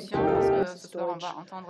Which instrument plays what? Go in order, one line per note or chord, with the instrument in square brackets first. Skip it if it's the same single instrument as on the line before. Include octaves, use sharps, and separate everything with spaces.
[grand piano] C3 F3 A#3 D#4 [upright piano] G4
[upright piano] A4
G4